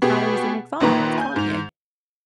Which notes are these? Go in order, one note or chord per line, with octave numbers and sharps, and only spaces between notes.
B2 G4 G#4
A#1 A#2 D#3 B4 A#5
G#5 G6
G#2 F7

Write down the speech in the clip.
calories in advance, can't you?